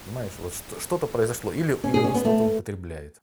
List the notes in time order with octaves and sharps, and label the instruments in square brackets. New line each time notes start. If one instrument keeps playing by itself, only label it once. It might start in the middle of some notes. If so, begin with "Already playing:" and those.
[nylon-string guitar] C#4
G#4
C#4
B3
A3